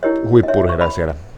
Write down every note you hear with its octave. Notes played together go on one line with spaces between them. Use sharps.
E4 G4 A#4 C#5 D#5
D#5
C#5 E5
C#6
B5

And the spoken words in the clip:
huippurheilijaa siellä,